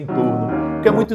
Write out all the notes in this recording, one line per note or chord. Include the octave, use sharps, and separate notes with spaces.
C3 D#3 F#3
D#2 D#3 A#3 C#4
C#3 F3 G#3